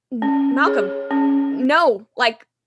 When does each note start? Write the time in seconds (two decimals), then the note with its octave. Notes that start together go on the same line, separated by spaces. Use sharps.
0.22 C#4
0.66 G#4 C#5
1.11 C#4